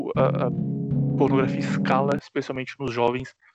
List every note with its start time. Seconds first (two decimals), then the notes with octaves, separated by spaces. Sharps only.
0.15 C#3 F3 A3 A#3
0.53 C#3 E3 G#3
0.91 C#3 E3 G#3 B3
1.10 C4
1.29 D#3 G3 A#3 C#4
1.67 D#3 G3 A#3